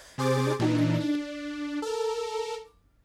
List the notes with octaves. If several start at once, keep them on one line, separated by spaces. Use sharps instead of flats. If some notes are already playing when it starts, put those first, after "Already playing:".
C3 G#4 C5 D6 A6
A#2 E3 D4 D#4
D4
A4 A#4